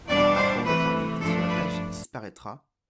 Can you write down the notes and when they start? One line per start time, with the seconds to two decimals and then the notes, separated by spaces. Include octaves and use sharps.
0.09 E2 B2 G3 D4 D5
0.37 C5
0.65 C3 E3 A3 B4
1.21 G2 F3 A3 D4 A4
1.49 B4